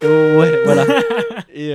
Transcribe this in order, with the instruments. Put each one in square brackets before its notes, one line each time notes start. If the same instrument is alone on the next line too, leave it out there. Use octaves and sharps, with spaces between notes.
[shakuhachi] A#4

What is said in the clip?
Oh, ouais, voilà. Et.